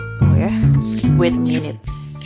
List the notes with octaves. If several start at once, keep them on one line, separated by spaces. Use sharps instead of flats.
F#2 C#3 A3
D2 C#3
D2 D3 B3